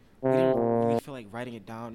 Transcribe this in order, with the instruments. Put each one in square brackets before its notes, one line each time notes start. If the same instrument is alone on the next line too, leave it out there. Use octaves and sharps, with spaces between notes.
[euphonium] C3
A#2